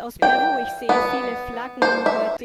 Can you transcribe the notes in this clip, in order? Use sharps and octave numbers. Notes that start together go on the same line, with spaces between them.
G5
B3
C5
E5